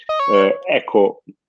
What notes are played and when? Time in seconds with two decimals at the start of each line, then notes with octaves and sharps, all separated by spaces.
0.09 D#5
0.20 C#5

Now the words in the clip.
Eh, ecco,